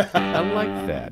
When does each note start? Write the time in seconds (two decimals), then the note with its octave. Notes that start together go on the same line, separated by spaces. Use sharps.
0.17 G2